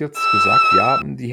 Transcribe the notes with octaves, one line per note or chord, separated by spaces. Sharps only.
E6